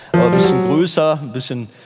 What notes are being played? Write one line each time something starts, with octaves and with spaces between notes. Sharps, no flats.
F3
G3
F#3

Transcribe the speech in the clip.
aber ein bisschen größer, ein bisschen